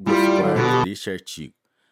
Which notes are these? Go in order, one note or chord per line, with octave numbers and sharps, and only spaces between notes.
G3 E4 F4
D3 F#3
B2 F#4
G4